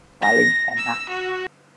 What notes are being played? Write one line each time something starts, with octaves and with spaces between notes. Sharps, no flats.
A#6
E6
F#4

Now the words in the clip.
paling enak.